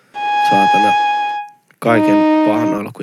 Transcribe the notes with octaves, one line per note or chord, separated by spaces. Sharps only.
G#5
D#4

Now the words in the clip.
saatana kaiken pahan alku